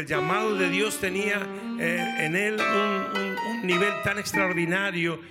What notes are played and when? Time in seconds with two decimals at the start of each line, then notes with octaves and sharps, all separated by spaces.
0.13 F#4
0.49 C#4
0.83 D4
1.14 G3
1.61 A#3
1.98 G5
2.58 C5 D5 E5 C#6
3.15 B4
3.37 A#5
3.71 D#5 E5 B5 D#6
4.34 D#4 A5 A#6 D7